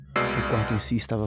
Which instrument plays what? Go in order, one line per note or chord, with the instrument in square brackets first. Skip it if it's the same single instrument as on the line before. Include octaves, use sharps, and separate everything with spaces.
[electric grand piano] C2 B2 G#3 D5 E6 C7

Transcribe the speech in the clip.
O quarto em si estava